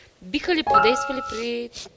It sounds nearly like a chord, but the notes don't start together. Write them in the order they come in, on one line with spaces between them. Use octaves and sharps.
G#5 C#5 E6 F6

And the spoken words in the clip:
биха ли подействали при